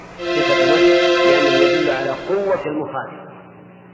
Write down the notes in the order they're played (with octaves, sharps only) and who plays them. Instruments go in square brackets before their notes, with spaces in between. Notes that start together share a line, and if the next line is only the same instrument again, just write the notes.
[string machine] F4 C5 E5